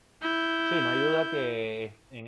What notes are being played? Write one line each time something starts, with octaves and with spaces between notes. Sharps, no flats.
E4 G6